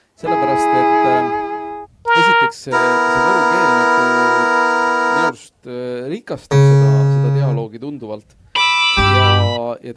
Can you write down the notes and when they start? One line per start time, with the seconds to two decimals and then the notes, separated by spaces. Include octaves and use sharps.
0.22 E4 G#4
2.06 A#4
2.72 B3 E4 A#4 A#5
6.51 C#3
8.56 B5 D6 E6
8.97 G2 D4 G4